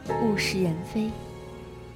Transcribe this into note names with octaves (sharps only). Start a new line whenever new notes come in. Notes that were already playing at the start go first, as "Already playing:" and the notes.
D#1 B2 A4 G#5 A#5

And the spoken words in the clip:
物是人非。